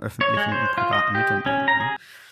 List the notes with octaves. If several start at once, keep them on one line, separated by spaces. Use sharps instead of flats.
C#5
G#3
C5
F4
D#5
G4
C#4
A#5
G#4